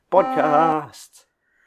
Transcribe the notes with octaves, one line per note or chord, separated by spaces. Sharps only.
C4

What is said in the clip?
podcast.